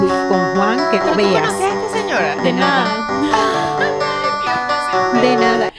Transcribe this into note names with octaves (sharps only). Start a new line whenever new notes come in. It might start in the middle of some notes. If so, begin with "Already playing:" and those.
Already playing: C#4
F#3
F#3
F#3
E4
G2
G2
G2
G2
G2
G2
G2
D4
D4
G2
A3
D3
G2
D4
D4
B3
D4
F#3
D3
F#3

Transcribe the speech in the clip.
Lu- con Juan, que no ¿Pero tú veas. conoces a esta señora? De nada. de tiempo sin De nada.